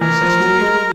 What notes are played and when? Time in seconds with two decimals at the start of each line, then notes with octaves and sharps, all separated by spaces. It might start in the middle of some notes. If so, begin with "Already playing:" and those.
0.01 E3 A#4
0.21 F3
0.40 F#3
0.60 G#3